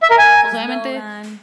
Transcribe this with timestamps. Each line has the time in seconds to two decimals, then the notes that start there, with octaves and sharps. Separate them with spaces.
0.02 E5
0.10 A#4
0.18 G#5